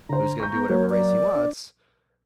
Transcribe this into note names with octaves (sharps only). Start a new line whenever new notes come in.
D3 C5 A#5
C#6 G6
B3
F#3 A#3 C#5
D5
D4